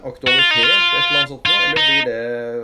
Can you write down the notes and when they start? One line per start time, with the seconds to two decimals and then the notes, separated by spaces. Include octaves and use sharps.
0.27 F#4
0.39 F4
0.51 D#4
0.63 F4
1.46 F4
1.77 D#4